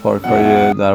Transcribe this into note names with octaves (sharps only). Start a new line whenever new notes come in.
E2 B2 F#3 F#5
E5
F#5
F#5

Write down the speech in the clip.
پارک های در